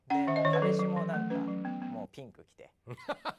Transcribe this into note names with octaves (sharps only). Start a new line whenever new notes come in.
C#4 F#5
D#3 E5
D#5
D#3 C#5
B4
F#3 A4
F#3
E3
A3
C#4 B4
F#3
B3
B3